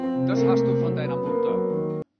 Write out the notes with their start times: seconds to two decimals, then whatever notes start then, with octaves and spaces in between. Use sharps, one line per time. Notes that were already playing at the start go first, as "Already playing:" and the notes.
Already playing: F3 C4
0.15 C3
0.32 A#3
0.37 C3 A3
0.59 C3
0.81 F#3
1.04 B3
1.26 A#3 B3
1.48 F#3
1.71 D#3